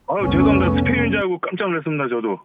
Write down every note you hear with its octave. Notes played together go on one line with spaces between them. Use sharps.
F1 C2 C#3 A3 B3 C#4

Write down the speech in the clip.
아유, 죄송합니다. 스팸인 줄 알고 깜짝 놀랐습니다, 저도.